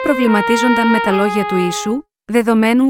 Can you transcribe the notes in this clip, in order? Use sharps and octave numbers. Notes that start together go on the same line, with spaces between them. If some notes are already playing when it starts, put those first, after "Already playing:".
Already playing: C5
A#4
G#4